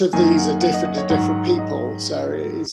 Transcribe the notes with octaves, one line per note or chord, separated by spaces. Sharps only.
F#2 D#3 A#3 D#4 G#5
F#5
F#5
D#5
D#5
C#5
G#2 D#3 F#3 F#5
D#5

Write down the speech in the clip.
of these are different in different people, so it's